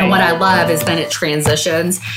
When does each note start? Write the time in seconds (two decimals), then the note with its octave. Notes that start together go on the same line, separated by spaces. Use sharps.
0.05 B2 F#3 A3 B4
0.11 F#5
0.17 E5
0.28 B4
0.40 B4
0.52 B2 F#3 A3 D5